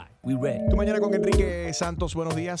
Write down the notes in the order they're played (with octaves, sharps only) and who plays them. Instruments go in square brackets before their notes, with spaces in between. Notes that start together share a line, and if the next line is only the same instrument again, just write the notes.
[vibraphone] F#3 D#5
A3 D5
A3 A4
A3 G#4
E4 G4
E4 F#4
B3 G4